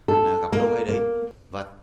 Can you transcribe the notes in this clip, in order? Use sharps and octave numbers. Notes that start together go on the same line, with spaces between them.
A4
A#3
A#3